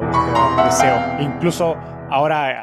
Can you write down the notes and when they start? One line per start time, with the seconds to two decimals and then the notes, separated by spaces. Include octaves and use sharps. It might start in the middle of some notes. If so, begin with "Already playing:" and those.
Already playing: E1 E2 C3 E3
0.14 B5 C#6
0.35 A#5 C6
0.58 E5 F#5
0.79 F5 G5